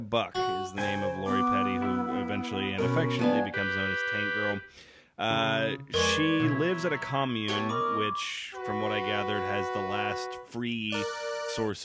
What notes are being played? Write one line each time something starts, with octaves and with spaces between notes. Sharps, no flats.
F#4
C#3 C5 G5 G#5
B3 D6
E4 E6
B2 C#4 A#4 B4 B5
F3 F#3 B3 D4 F#4 G#5
G4 B4
C#3
F2 G#3 A#4 B4 D5 C6 C#6 G#6
B2 F#3 E4
B3 G4 C#5 E5 G5 A5 C#6
A#4 D#5 B5 D6
F#4 B4
A#4 D5 F#6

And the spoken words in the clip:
Buck is the name of Lori Petty, who eventually and affectionately becomes known as Tank Girl. Uh, she lives at a commune, which, from what I gathered, has the last free source